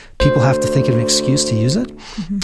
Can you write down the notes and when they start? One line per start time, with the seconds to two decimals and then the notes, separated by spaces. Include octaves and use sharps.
0.20 D2 C5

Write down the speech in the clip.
people have to think of an excuse to use it. Mm-hmm.